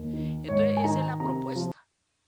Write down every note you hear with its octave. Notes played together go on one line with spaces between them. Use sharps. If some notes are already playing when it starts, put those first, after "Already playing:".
Already playing: D#2
D#3
G#2 C#5
G#5
D#3 A#5
C3 A#5
F3